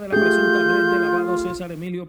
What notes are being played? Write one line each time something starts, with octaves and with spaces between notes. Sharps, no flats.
A3 F4 G4 G#4 G6